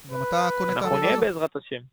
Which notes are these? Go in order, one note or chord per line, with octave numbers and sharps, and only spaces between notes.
B4
A4